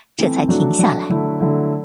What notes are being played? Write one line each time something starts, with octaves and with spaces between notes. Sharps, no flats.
E3 A3 C4
F#3 A3 D4 F#4
F#3 A3 D4 F#4
D3 F#3 A3 E4
D3 F#3 A3 E4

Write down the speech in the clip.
这才停下来。